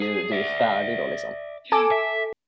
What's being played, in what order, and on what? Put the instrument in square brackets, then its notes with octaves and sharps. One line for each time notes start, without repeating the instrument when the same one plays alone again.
[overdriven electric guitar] G#4
D5 E5
[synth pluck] A4 G#5 D6
[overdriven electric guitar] E5